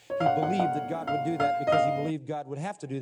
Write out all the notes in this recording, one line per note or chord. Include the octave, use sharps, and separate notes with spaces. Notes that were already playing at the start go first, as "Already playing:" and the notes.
C#5
F5
F#5
F#5
F#5
F5
F5
D#5
F5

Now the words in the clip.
He believed that God would do that because he believed God would have to do